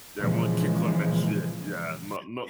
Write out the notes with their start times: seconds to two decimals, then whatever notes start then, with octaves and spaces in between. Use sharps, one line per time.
0.17 A#2 C#3 E3 F3 G#3